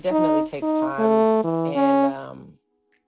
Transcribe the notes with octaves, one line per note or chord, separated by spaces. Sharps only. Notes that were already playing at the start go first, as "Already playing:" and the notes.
D#4
D#4
A3
E3
C#4